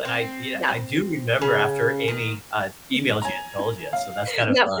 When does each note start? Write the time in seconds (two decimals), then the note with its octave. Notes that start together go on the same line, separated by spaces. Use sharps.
0.05 C4
1.42 C#3
2.08 D#3
3.22 G#5 A#5
3.93 F5